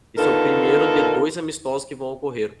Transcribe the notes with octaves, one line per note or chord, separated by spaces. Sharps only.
D3 D#3 B3 F4 A4 A#4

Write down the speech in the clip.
Esse é o primeiro de dois amistosos que vão ocorrer.